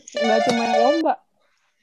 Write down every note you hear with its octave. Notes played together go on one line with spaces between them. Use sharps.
D5
F#5
D5
F5
F#5
G#5
F#5
D5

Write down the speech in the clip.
nggak cuma yang lomba.